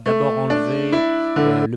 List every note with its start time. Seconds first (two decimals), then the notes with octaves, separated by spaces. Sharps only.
0.06 A3
0.50 D4
0.92 E4
1.36 D3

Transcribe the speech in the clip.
d'abord enlever euh, le